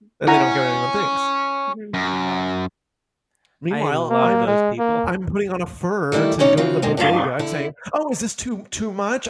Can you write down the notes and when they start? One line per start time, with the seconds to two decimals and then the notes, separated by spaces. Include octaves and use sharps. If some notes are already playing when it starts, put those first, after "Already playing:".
0.27 E4 C#5 F#5 G#5 A#5
1.94 F#2
4.10 A#3
4.47 G#3
4.79 A#3
6.12 D#3 E3 G3 A3 E4
6.39 B2 E3 C#4 D#4 C#5 D5
6.57 C#3 E3 F3 F4 F#4
6.82 E2 B2 G#3 A#3 C4
6.97 G2 G#3 A4 F5
7.39 D3 E4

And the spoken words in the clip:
and they don't care what anyone thinks. hmm God, Meanwhile, I love I'm, those people. I'm putting on a fur to go to the bodega. I'm saying, "Oh, is this too too much?